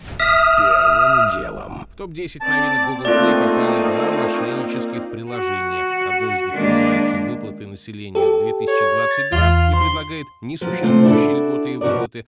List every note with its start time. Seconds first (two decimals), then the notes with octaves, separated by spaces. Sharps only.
0.20 E5 D#6 F6
2.40 C4 D5 A5
3.05 A3 A#3 C4 D#4 F4 D5
5.30 F#4
6.53 D#3 G#3 A#3 D4
8.15 G4 A4
8.68 C#5
9.11 A6
9.32 E2 F4
9.74 C6
10.61 F3 F#3 F4
10.82 C3 A3 C4 F4
11.05 D4 E4 F#4 A4
11.81 B2 F3 F#4 A#4 D5